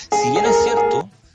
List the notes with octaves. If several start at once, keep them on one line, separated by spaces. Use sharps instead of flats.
G#4
G#4
A#4
A#4
G#4